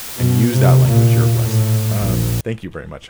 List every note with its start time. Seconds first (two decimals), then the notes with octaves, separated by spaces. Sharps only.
0.18 B2
0.54 C3
0.87 A#2
1.40 A2
2.01 A#1